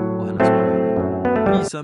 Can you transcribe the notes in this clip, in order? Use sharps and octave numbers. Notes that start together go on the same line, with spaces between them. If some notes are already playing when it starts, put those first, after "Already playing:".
Already playing: A2 F#3
A2 F#3 A3 C4
F#2 F#3
B3
A3
G3